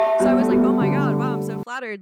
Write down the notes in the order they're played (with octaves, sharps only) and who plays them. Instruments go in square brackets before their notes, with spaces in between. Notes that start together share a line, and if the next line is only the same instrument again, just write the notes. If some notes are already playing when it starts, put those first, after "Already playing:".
Already playing: [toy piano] G4 E5 A5
[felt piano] G3 B3
A3
G3 B3
D3 G3